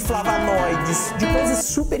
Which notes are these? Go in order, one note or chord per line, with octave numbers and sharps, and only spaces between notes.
F#3
C#3 E4
C#3
C#3 B3
F#3
F#3 A3
A3
C#3 E4
A3